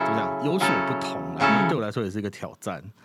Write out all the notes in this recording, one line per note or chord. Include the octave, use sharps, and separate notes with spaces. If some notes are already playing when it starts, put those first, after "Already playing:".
Already playing: C#3 F#3 C#4 E4 A4
C#3 F#3 C#4 E4 A4
C#3 F#3 C#4 E4 A4